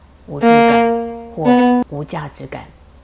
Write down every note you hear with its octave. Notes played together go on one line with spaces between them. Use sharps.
A#3
B3